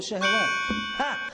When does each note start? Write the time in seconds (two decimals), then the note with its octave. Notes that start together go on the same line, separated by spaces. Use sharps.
0.21 C#6 F#6 G6 C#7 D7 F#7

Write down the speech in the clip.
šehevat. Ha!